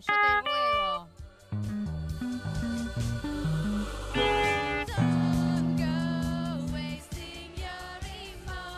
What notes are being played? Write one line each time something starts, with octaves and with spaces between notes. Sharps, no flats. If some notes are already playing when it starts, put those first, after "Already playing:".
G#4
D5
G#2
G#3
D#2
B3
G#1
A#3
A#2
D4
D#3
G#3
C#3 D4 G#4 B4
A#2 E3 B3